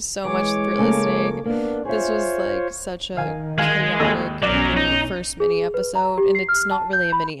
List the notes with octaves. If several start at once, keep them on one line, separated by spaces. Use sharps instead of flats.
E3 G#3 C#5 D6
C#3 A3 A#3
A#3 B3 D4
F4 G#4 C5 C#5 E5
D#3 F5 G#5
G#3 G#4 F5 G#5
G#1 D#2 A4
B1 F#3 C#4 A#4 D5
D#4
G#4
B4
A#5
G4
C7
F6
A5
G6
B5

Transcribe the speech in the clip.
so much for listening. This was like such a chaotic mini first mini episode and it's not really a mini